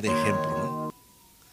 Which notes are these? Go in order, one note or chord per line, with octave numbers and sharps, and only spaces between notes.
D#3 A#3 F#4 C#5 C6